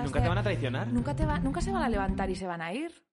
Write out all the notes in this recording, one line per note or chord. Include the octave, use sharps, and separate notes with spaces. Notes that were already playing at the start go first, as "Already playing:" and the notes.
G2
A#2
C3
G3
F3
G3
A#3
C4
G3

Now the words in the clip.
¿Nunca se- te van a traicionar? Nunca, te va, nunca se van a levantar y se van a ir.